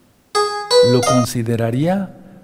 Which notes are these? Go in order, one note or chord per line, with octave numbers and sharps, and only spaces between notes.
G#4
B4
F5
D#5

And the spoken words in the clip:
lo consideraría